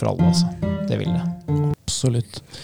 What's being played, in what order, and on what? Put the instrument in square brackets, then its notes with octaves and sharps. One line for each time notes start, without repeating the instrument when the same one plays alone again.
[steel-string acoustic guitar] F3
G3
F3
D3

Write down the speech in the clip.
for alle, altså. Det vil det. Absolutt.